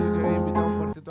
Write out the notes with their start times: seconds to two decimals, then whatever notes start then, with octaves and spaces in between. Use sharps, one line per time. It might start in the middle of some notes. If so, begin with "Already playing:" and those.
Already playing: F2 G#3
0.24 F2
0.55 G#3 G#5 C6